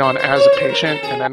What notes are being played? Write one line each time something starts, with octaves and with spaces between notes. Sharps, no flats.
C5
C5
C#5
C5
A#4
A4
G#4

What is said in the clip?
on as a patient and then